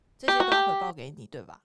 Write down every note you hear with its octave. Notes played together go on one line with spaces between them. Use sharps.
G4
F#4
G4